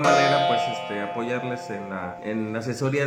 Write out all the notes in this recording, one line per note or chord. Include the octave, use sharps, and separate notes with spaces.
F3 B3 D#5 F5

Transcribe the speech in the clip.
manera, pues este, apoyarles en la, en la asesoría